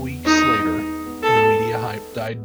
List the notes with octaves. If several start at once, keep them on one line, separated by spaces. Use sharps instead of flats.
D#4
A4